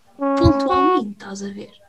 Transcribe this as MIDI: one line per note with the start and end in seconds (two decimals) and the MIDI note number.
0.21 0.67 61
0.70 0.96 66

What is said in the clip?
pontualmente, estás a ver?